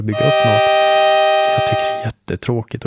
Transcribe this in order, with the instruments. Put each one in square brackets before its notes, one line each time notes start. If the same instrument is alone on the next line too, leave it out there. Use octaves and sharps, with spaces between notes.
[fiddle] G4 D#5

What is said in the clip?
att bygga upp något. Jag tycker det är jättetråkigt